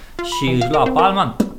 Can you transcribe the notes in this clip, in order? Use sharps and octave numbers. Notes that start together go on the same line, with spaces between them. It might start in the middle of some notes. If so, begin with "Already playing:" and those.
F4
B5
E3
F5
A#4
C4
A#4